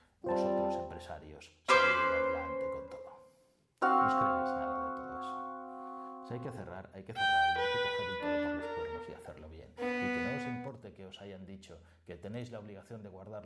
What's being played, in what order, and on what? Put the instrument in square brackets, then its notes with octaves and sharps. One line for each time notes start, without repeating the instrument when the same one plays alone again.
[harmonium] G3 C4 [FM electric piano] F4 C5 A5
[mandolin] C#4 B4 C5 D6
[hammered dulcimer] C4 F#4 F5
[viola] G5
B4
D4
A#4
[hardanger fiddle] B3